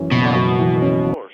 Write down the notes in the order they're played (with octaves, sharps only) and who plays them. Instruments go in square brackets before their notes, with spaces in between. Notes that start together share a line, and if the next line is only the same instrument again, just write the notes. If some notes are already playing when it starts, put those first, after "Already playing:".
Already playing: [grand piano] F#2 E3 C#4
[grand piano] F#1 [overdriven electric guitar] B2
[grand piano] F#2
E3
C#4